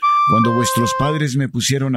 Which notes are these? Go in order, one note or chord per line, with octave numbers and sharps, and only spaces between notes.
D6
C5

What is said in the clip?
cuando vuestros padres me pusieron